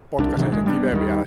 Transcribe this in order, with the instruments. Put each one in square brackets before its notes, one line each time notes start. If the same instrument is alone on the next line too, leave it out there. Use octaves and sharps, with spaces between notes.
[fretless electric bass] C2 D4
C3 D#3 F#3 D4
G1 G#3
G3 B3 C4 D4
D#2 D#3 G3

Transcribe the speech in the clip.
potkaisee sen kiven vielä